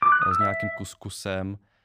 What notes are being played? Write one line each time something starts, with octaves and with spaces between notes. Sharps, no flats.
D6
F#6
D#6
E6
E5